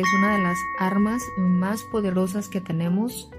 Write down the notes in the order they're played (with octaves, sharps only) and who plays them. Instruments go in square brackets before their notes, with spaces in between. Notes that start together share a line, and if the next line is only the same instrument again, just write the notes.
[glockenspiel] C#6 A#6 C7 C#7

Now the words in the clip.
es una de las armas más poderosas que tenemos,